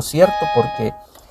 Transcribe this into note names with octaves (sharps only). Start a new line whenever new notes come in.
D#5 G#5